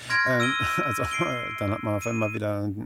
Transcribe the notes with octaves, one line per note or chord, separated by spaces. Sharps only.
C6 F6 G#6 A#6 D7
E6 D7 D#7 G7
C7 D7 G7
D#7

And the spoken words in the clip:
Ähm, also dann hat man auf einmal wieder